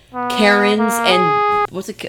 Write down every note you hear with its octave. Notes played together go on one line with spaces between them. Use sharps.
B3
A#3
G#4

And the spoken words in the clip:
Karens and what's it?